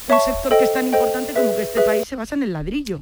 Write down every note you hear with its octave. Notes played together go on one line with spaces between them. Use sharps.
C#5 E5 A5 C#6
A4 C5 D#5 G5
A4 C5 D#5 G5
G#4 B4 E5
G#4 B4 E5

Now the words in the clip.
un sector que es tan importante como que este país se basa en el ladrillo.